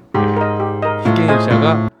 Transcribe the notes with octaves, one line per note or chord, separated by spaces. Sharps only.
G#2 G4
A#4 D#5
G4
A#4 D#5
A2 F4
G#4 C5 D#5 G#5
A2 F4